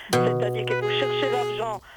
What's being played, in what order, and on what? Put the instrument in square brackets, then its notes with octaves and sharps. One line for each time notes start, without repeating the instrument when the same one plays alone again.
[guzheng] B2
[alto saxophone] B4
G#4